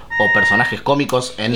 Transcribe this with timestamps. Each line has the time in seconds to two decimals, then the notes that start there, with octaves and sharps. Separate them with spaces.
0.11 A#5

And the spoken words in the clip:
o personajes cómicos en...